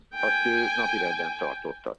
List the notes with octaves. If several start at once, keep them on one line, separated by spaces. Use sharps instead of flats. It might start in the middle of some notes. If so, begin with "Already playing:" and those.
G5 G#5